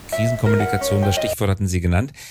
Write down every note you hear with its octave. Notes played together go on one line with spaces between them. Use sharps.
E5
A#4
F#5
C#4
G5
D#5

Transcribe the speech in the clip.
Krisenkommunikation, das Stichwort hatten Sie genannt.